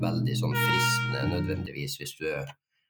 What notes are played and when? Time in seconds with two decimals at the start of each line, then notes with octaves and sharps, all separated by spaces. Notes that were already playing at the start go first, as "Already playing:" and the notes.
Already playing: B2 G#3 D#4
0.54 A#4
1.23 F#2 D#3 F#3 D4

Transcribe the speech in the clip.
veldig sånn fristende nødvendigvis hvis du er